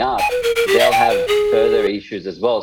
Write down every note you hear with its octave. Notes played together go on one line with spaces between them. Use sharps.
G#5
B4
A#4
A#4
G4
E5
G5
B4
G#4